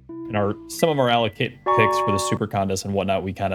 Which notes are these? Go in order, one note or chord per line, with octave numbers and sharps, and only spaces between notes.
E4
B6
F#4 D5 G#5 A#5 C#6